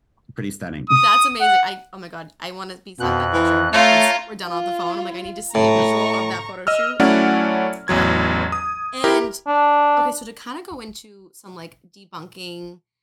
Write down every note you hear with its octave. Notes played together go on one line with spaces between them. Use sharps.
D#6
F#5
F2 B2 F#6
E3
A3 F4 C#5 F5 A5 A#5
F4
A2 A#5 C#6
D#5 E6 F6
F#3 A3 C#4 E4 D5 F#5
A1 E2 F#3 G#6
D#6
E4 G4 A#4
D4